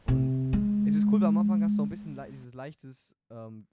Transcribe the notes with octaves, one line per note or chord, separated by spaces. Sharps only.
C3
G#3